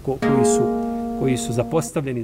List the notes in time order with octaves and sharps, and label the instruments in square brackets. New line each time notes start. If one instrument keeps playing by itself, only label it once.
[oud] G#3 [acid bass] A#3